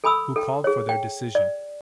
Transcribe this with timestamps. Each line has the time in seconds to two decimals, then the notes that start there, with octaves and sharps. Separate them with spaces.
0.04 A4 G#5 B5 D#6 E6
0.36 A4 G5
0.64 G#4 C#5
0.89 G5
1.35 D5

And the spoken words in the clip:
who called for their decision.